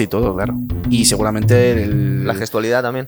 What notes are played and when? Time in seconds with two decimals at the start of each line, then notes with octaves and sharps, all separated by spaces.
0.23 D4
0.42 B2
0.70 F2
0.84 B2
1.01 F1
1.20 C4
1.42 A2
1.55 F#3
1.73 F2
1.91 C3